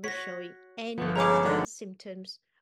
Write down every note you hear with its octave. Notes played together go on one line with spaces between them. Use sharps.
F#4 C#5 A#6 B6
G1 F3 B3 A4
C#3 G#3 G#4 A#5 D6
D3 D#3 F#3 C#4